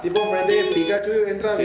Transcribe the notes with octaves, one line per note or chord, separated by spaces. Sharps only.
G#5
F#4
B4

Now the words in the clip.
Tipo enfrente de Pikachu entra Sí.